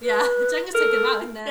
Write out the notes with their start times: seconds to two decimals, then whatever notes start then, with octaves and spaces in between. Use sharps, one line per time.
0.03 B4
0.75 A4 A#4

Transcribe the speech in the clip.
yeah, Jenga's taking them out, isn't it?